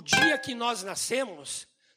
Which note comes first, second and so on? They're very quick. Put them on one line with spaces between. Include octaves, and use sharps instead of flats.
G5 C5 G#5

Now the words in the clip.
dia que nós nascemos,